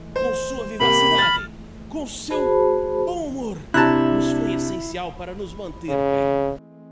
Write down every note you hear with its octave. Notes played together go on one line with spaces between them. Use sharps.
C5
C3 A#3 G4 B5
F6 A6
F#4 G#4 C5 A5 B5
C3 D4 E4 A5 A#5 F#6
C#3